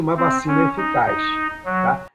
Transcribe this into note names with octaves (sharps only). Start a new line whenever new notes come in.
C4
C#4
D#4
D#4
F#3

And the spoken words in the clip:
uma vacina eficaz. Tá?